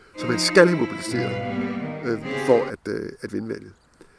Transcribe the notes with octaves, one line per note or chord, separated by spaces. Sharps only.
F3 D#4 C5
F3 E4
G#2 B2 G3 B4 F5
G3 A#3 B3
D#3
C#3 B3 C4 G4 G#4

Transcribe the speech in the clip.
som han skal have mobiliseret øh, for at, øh, at vinde valget.